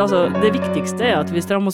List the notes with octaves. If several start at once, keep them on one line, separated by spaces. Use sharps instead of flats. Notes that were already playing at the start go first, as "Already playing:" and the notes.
Already playing: C#3
B4
F#2
C#5
F#3 D5
F#2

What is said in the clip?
altså, Det viktigste er at vi strammer